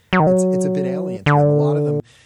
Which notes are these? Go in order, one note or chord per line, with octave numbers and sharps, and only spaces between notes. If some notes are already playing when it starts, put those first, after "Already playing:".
F#3
D#3
F#3
D3